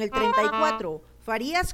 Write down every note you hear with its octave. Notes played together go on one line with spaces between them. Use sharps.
C4
A#4
C5
D4
A3